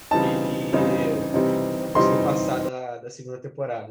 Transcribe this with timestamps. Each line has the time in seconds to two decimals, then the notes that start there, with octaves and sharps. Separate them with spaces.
0.11 C#3 E3 G3 C4 D#4 A5
0.73 C#3 E3 G3 C4 D#4
1.34 C3 E3 G3 C4 D#4
1.95 C3 E3 G3 C4 D#4 C6